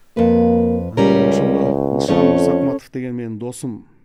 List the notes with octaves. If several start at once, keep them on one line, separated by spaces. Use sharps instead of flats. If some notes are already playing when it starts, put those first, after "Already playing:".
F2 A#3 B4
C#2 G3 C#4 A#4
F2 A3 C#4 C#5